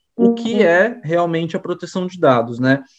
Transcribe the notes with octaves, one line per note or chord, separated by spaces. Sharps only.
A#3
G#3